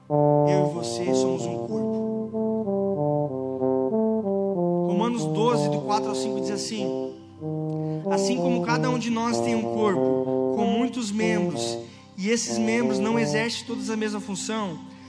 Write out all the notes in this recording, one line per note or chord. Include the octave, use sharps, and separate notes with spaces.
D3
A#2
C3
A#2
A3
A3
G3
D3
C3
C3
A3
G3
F3
D#3
D3
C3
C3
D#3
G3
F3
D#3
A#2
A#2
C3
C3
A#3
F3
A#2
A#2
C3
D3